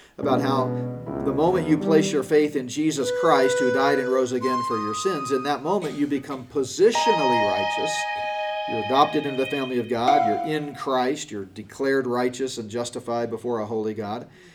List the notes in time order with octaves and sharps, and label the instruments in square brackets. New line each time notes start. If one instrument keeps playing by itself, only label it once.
[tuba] B2 [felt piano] G#3 C#4 D4
[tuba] C#2 [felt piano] E4
[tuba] E2
G3
[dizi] B4
C6
D#6
[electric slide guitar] D#5 [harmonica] G#5 [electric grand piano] A#5
[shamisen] E4 F5 F#5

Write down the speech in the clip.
about how the moment you place your faith in Jesus Christ, who died and rose again for your sins, in that moment you become positionally righteous you're adopted into the family of God. You're in Christ. You're declared righteous and justified before a holy God.